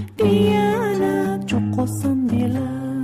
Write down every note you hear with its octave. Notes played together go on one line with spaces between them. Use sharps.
G3